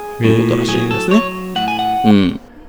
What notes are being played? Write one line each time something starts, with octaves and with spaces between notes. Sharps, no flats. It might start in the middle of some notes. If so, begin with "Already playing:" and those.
Already playing: G#4
A2
F#3 G#4
A4
F#3 C#5
A2 F#5
G#5
F#5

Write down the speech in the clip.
いうことらしいんですね。うん。